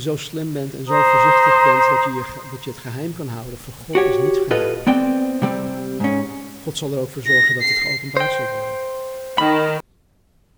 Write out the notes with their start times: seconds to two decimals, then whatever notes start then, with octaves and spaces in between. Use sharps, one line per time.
0.87 C5 A#5 D#6
3.95 F#4 G4 C#5
4.51 F4 A4 B4 D#5
4.87 B3 C4 D5 G5
5.42 C3 G3 C4
6.00 G#2 C#4
7.27 A#6
7.63 C7
8.17 C5 G5
9.38 D#3 B5